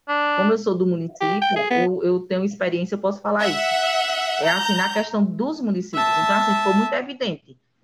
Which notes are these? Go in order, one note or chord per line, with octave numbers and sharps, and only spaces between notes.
D4
G4
G5
G#4
B3
E5 F#5
A#5 G6
E5 A5